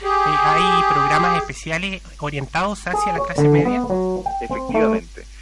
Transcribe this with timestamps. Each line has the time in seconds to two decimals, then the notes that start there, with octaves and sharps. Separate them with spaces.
0.03 G4 G#4
2.93 G#4
3.18 C#5
3.38 D3
3.65 B3
3.90 F#3
4.26 G5
4.51 C4
4.74 A3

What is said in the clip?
eh, ¿hay programas especiales orientados hacia la clase media? Efectivamente,